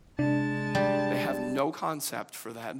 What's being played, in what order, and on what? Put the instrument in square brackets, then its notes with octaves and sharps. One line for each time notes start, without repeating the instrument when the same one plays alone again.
[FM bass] C3 [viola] G#3 A5 [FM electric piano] D4
[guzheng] G3